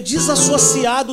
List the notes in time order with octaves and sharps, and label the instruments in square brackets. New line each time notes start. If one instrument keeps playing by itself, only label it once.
[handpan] E3 B3 F#4 [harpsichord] C#4 B4 C#5
[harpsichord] F2 D3 A5 [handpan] C#5
[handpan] D#3 A#4 [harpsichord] A3 C4 G#4